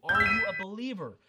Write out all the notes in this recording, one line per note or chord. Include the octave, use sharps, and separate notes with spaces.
G6
E6
B6
D#7